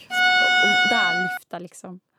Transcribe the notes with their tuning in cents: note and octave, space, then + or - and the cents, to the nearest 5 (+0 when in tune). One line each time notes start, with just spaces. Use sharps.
F#5 -20